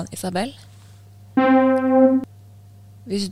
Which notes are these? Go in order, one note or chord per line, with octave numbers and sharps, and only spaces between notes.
C4